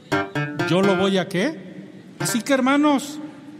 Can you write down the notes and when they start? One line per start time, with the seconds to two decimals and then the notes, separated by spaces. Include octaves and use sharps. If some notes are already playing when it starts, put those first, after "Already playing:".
0.12 G2 G3
0.35 D3
0.59 F3
0.83 F3
2.20 F3
2.29 G3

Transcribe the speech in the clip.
yo lo voy a qué? Así que hermanos,